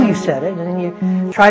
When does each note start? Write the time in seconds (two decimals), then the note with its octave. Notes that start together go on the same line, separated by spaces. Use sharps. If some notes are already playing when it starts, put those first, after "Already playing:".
Already playing: F#3 G#3
1.02 F#3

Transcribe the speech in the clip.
you said it and then you try